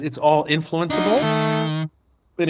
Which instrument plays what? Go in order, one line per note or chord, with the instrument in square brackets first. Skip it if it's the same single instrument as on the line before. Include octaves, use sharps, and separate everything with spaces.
[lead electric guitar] D4 F#4 [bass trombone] D#4
[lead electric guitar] D#3 [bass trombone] A3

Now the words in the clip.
it's all influenceable then